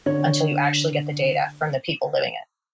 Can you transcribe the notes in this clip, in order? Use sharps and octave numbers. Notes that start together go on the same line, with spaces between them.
D3 C#5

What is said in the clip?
until you actually get the data from the people living it.